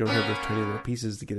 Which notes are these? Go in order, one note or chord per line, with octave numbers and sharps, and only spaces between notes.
A#3 B3 C#4